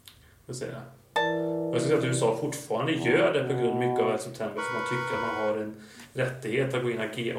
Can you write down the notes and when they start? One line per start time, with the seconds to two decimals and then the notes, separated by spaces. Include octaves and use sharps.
1.16 E3 A#4 D5 A5
2.93 E2
3.42 B2
4.58 A#4 B4 B5 C#6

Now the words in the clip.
vill säga. Jag skulle säga att USA fortfarande gör det på grund mycket av 11 september för man tycker att man har en rättighet att gå in och agera.